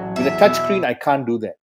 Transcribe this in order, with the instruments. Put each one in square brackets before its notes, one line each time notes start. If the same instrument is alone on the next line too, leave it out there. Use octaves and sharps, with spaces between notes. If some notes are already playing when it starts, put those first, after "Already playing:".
Already playing: [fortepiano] A1 F#3
[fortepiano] E2 [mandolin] E5
[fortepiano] B2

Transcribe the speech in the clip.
With a touchscreen, I can't do that.